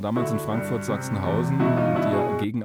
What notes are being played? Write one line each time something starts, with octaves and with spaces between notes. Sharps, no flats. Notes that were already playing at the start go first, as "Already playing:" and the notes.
D3 E4 F#4
G2
C3
E2
B2 E4 F#4
D#4 F4
B2 D4 E4
F#4 G#4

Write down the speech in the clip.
damals in Frankfurt Sachsenhausen, die gegen